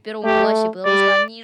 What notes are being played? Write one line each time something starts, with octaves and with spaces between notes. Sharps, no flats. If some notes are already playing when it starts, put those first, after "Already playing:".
A3 G4
G3 D5